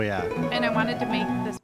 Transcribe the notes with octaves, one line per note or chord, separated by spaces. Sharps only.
A2 A4
B4
E3 B3
C#5
A2 D#5
E5
E3 B3
E5
B2 F#5
G#5
F#3 B3 A5
G#5
B2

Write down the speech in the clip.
yeah. And I wanted to make this